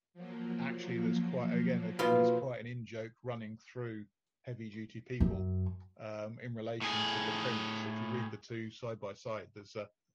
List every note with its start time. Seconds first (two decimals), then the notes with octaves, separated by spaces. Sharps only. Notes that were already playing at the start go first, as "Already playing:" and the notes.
0.14 F3 F#3 A#3
1.99 B2 F4
5.20 F#2
6.82 A2 G#4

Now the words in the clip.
actually, there's quite again, again, there's quite an in joke running through Heavy Duty People um, in relation to The Prince. If you read the two side by side, there's a